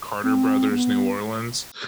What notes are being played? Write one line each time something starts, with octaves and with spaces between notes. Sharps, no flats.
C4
B3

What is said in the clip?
Carter Brothers New Orleans.